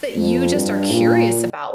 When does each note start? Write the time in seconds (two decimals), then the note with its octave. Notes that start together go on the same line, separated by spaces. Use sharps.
0.15 F2
0.52 G2
0.90 A#2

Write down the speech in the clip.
that you just are curious about?